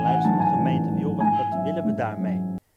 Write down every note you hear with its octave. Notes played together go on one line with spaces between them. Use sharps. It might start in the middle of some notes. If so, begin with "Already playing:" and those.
Already playing: A1 G#5
F#5
G#2 D#3 F#3 A5
G#5
A1
G#2 D#3 F#3
G#2 G#5
F#3 C#4 E5
G#2
F#3 C#4